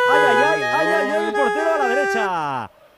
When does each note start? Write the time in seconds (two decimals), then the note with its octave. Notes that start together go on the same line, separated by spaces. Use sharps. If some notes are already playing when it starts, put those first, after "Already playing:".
Already playing: B4
0.13 G#4
0.37 G#5
0.61 D#5
0.85 G#4
1.09 G#4
1.34 G#4
1.57 G4
1.81 G4